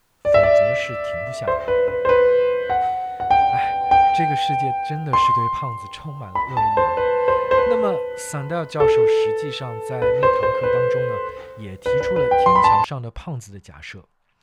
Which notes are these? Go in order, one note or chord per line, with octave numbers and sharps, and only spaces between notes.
D5
E5
D5
C5
B4
B4
C5
B4
F#5
F#5
G5
G5
C6
B5
A5
C5
B4
C5
C5
B4
A4
B4
C5
C5
B4
B4
B4
B4
G5
C6
B5
A5